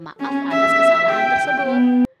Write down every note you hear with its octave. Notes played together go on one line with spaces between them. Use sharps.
C#4
E5
G5
B3